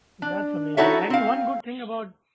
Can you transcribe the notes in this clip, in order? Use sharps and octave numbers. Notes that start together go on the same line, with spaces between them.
D4
D#4 E4 F#4 A4 C#5 E5
C4 F5